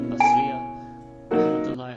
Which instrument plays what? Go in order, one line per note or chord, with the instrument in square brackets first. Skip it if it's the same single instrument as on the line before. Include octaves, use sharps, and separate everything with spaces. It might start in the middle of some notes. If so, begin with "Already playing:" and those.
Already playing: [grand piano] B2 A#3 C#4 E4
[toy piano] G#5
[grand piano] F#3 A#3 D#4 F#4 A#4